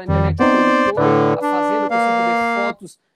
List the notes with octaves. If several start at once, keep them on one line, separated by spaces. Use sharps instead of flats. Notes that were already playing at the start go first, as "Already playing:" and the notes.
F2 D#3 G3
B3 C4 D#4 C5 D5
A2 D3 B4 D5
D4
A#3 F5